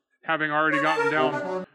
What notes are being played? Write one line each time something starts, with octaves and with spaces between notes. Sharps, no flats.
C#5
A5
A#4
C3
D4
F#3